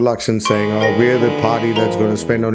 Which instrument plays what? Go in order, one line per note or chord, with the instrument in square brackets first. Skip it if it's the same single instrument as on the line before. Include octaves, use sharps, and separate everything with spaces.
[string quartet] D#3 G#3 B4 [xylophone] C6 C#6 D7
[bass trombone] A2 [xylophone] A#4 G5 A#6
[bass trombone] D3
[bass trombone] F3 [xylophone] A#4 A#5 F7
[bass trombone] E2